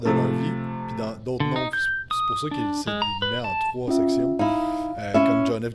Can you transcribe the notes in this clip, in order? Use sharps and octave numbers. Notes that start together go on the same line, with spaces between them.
C3 F3 A3
D3
D#4
G6
D#6
D4
G#3
A#5
B4
A5
C#4 F4 E5
D#4 E4 F5
C#4 E4 E5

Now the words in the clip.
de leur vie, puis dans d'autres non. Puis C'est pour ça qu'il met en trois sections. Euh, comme John F.